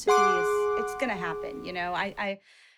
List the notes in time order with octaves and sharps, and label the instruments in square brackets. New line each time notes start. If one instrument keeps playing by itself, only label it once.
[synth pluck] G#4 F#5 C6 D6 F#6